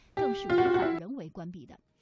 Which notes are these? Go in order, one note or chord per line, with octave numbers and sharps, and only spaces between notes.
G4
F4
F#4
F4
F#4
E4